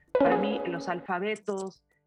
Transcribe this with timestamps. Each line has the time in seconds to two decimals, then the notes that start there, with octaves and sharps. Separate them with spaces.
0.15 B4
0.20 C#4
0.26 A#3
0.32 G#4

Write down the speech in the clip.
para mí, los alfabetos,